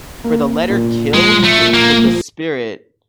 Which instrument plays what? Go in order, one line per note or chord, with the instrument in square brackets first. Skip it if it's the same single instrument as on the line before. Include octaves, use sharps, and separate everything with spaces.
[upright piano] A#3
A#2
[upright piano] F3 [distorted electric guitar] G#3
[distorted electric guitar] A3
[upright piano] A#2
[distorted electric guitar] A#3
[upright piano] F3